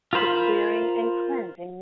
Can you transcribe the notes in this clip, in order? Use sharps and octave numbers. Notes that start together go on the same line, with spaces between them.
F4 A#4 C5 B5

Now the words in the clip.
to clearing and cleansing